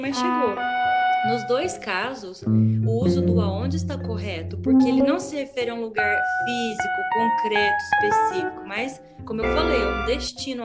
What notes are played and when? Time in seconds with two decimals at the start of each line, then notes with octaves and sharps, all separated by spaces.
0.13 B3
0.60 F#5
2.46 A2
3.02 F#2 F3
4.66 C4
5.00 C#4
5.98 F#5
6.80 F#5
7.12 A#5
7.56 G#5
7.93 G#5
8.11 A4
8.31 F#4
9.42 B1 F2 B3 G4 F5 D6 B6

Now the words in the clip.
mais chegou. Nos dois casos, o uso do aonde está correto, porque ele não se refere a um lugar físico, concreto, específico, mas, como eu falei, é um destino,